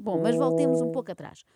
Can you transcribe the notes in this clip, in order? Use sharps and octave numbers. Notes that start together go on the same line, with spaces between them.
E3